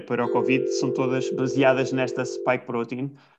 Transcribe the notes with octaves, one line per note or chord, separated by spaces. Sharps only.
F4 G4 A4 B4